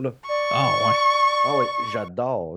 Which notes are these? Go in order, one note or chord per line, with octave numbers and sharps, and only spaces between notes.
D5 C#6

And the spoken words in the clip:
Là. Ah ouais. Ah ouais, j'adore.